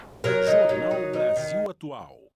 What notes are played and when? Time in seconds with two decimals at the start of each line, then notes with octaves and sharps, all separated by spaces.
0.24 F#3 A#4
0.47 D#4
0.69 F#3
0.91 D#4
1.13 D#4
1.36 D#3